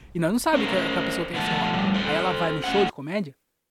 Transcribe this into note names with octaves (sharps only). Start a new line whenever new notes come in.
C#4 A#4 C5
B2 F3 A3 F#5 G#5 A5
F2 A2 G3
A4 C5
A3 C#4 F#5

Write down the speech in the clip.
E nós não sabe que a, que a pessoa tem esse hobby. Aí ela vai no show de comédia.